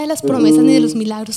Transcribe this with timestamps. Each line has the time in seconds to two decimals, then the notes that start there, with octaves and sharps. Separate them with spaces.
0.23 C#3
0.31 A2
0.38 D#3